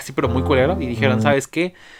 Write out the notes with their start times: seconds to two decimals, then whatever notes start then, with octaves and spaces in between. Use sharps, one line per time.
0.21 F2
0.64 E2
0.95 A2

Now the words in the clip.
sí, pero muy culero. Y dijeron, ¿sabes qué?